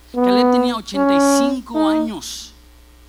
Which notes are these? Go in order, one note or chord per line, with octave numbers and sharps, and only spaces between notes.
B3
C#4
D#4